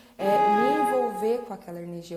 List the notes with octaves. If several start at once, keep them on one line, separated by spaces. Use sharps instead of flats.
G#4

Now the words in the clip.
é, me envolver com aquela energia.